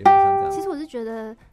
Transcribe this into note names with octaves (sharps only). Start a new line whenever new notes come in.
G4